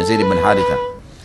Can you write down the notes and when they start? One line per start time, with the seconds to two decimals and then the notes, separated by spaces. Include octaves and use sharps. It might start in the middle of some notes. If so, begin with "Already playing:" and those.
Already playing: A4
0.22 B4